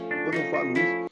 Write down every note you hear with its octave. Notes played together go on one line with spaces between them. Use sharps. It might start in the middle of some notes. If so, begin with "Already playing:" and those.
Already playing: F3 A3 C#4
D4
F3 A3 C#4 D#4
D#4
F3 A3 C#4 E4